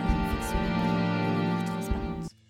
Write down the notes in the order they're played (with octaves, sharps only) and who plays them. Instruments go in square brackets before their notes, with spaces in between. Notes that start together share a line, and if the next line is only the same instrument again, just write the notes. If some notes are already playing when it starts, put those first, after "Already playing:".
Already playing: [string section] A2 F3 A#3 D4 G4
[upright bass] D#3
D3
D#3
E3